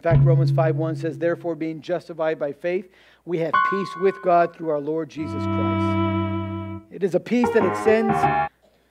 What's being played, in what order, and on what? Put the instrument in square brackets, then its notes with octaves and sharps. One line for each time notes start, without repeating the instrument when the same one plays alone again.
[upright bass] C#3 E4
[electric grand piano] C6 C#6 F#6
[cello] G2 E4
[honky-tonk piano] A#4
G#2
G4
D#2
D2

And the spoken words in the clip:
fact, Romans 5:1 says, "Therefore being justified by faith, we have peace with God through our Lord Jesus Christ." It is a peace that extends